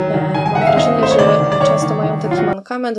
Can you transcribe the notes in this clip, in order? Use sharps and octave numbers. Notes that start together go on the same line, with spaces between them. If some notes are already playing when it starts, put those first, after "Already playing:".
Already playing: D#3 F#3
D#3
D#3 G#5
G#5
D#3 F#5
E5
F5
C4 D#5
A3 C5
C#5
D#3 D5
D#3
D5
D#3 C#5
D#3
D#3
F#3
F4
F#4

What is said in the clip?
mam wrażenie, że często mają taki mankament,